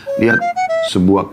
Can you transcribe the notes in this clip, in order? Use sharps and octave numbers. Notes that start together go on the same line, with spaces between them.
C#5
G6
F5
F#5
E5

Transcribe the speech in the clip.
lihat sebuah